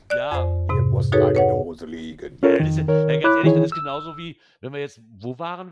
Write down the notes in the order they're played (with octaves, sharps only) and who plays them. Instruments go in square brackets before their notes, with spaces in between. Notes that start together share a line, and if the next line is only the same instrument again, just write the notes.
[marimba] D5 F#6
F2 C5
G#2 C3
D#4 F#4 G#4 A4 B4 C#5
B4 C#5 F#5
[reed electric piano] C#4 F4 A4 A#4 C#5
F2 D#3
D#3 A#4 C#5
E4 C#5 B5 D6 F#6
D#3 E3 E4 G#4 C#5
E6